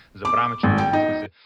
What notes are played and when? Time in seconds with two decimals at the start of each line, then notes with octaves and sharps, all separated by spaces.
0.25 D6
0.63 G#1
0.78 G5
0.93 D#4